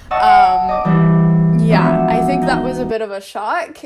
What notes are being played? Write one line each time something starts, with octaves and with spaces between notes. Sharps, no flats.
D#5 F#5 A5 C#6 E6
D#5 D6
E3 G3 E4
G#2 F3 B3 D4 F#4 E5
D#4